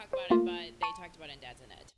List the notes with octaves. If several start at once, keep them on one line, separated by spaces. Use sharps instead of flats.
C5
A3 A#3 F4
A5 C#6 D#7